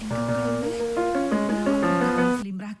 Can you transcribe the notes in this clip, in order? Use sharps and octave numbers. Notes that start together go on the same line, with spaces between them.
A#2
A#2
A#3
A#3
A#3
F4
C#4
G#3
G#3
C#4
F3
B3
B3